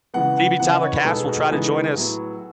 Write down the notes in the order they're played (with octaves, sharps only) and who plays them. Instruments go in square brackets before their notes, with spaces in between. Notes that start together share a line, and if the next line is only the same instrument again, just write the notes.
[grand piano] C#3 E3 G#3 B3 [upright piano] F#5
[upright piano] F#5
[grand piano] C#3 E3 B3 [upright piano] F#5
[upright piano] D#5
C#5
B4
[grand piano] B2 G#3 B3 D#4 [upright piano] A4
[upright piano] G#4
F#4
G#4
[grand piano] C#3 E3 G#3 B3 D#4 [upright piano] G#4
[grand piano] A2 F#3 B3 E4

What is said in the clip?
TB Tyler Cass will try to join us